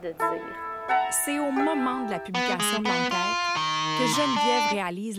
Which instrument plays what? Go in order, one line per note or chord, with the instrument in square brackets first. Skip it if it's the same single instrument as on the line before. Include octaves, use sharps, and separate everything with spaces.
[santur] E4 A4
E5 F#5 A5 A#5
G4 E5
[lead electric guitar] B3
G#3
B3
F4
D#3
C3
D4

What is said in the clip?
de dire. C'est au moment de la publication de l'enquête que Geneviève réalise